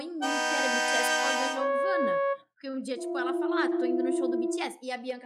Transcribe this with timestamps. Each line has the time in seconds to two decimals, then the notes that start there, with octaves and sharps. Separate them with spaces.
0.23 B3 D#4 G5
1.57 C#5
2.96 E4 F4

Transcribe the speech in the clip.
em mim o que era BTS por causa da Giovanna. Porque um dia, tipo, ela fala, ah, tô indo no show do BTS. E a Bianca